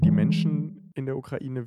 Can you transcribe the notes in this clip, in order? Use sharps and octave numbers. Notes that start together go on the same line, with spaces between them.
E3 G3 G#3